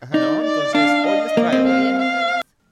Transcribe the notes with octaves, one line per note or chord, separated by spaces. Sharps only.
D#4 D5
D5
D4 F5
D#5
A#3
C4
F5
F5